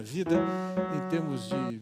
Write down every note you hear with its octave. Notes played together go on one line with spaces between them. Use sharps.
E3
F#3
F#3
F#3